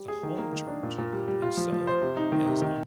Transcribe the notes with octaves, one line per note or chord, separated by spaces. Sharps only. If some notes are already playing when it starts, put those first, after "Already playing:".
Already playing: G3
G#4
D#3
A#3
D#3
D4
A#2
A#2
G3
G3
F4
F3
F3
C5
C3
D#4
D#3
C3
D#3